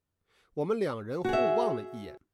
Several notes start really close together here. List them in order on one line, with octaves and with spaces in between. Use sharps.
F#4 G#4 E5